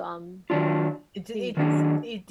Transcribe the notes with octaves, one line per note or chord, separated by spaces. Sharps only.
D#3 F#3 D4 F4
D#3 F#3 D4 G#4